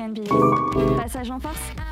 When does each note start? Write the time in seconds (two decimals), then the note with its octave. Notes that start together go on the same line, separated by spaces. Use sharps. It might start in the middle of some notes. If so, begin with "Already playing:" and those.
0.31 C3 D#3 G#3 B3 C#6
0.42 D6
0.52 C#6
0.75 C3 D#3 G#3 B3